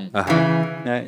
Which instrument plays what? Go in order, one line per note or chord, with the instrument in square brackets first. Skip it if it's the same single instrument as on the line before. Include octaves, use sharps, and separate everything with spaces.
[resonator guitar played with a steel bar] C#3 E3